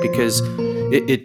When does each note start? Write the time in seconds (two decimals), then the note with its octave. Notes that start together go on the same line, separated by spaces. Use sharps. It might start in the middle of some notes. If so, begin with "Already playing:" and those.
Already playing: F3 C5
0.14 A#2
0.36 A#2
0.58 A#3 A#4
0.81 A#2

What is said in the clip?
because it, it,